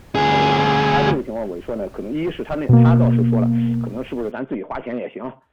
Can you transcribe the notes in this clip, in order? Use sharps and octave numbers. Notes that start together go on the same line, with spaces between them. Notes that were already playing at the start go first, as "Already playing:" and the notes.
D2 G#4
B2 A#3